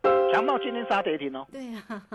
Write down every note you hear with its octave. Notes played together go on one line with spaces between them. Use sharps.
G4 C5 F5 E6